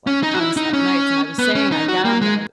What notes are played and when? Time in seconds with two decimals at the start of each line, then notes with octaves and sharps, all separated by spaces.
0.07 C#4
0.23 D#4
0.34 F#4
0.39 E4
0.57 D#4
0.73 C#4
1.39 B3
1.55 C#4
1.72 D#4
1.88 F#4
2.05 A#3
2.22 G#3